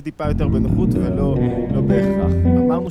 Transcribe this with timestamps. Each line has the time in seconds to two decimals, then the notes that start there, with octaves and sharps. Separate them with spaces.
0.25 F1
0.41 A1
0.67 D1
0.79 B1
0.95 F#2
1.17 F#1
1.36 B2
1.51 A#2
1.70 C#2
1.90 G3
2.22 F2
2.45 B3